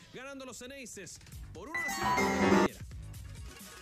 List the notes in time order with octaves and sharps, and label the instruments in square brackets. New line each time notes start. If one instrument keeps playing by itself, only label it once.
[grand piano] B6
[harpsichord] G5 A#5 C#6
[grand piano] C#2 B5
[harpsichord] F2 G3 A#4 [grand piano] C7
[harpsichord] G2 [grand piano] F#3 G3 C#4
[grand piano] F3 D4 A#4 [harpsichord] G3 G#3